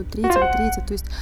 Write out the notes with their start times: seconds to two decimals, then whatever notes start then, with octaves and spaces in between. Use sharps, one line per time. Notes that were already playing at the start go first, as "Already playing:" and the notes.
0.24 F#4
0.30 F4
0.36 C5
0.42 F#5